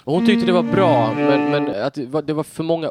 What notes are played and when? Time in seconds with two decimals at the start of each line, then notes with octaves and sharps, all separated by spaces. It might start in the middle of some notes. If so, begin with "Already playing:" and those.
0.15 A#3
0.65 B2 D4
1.14 D3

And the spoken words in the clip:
Och hon tyckte det var bra, men, men att det var, det var för många